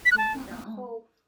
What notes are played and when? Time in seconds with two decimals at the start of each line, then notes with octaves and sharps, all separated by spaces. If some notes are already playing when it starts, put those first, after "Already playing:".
0.05 B6
0.12 F#6
0.18 A5